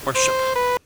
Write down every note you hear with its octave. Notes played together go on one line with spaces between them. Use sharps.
C5
B4